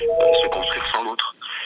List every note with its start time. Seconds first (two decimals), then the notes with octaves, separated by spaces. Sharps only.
0.01 A#4
0.09 E5
0.16 B4
0.24 G#5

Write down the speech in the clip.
euh, se construire sans l'autre.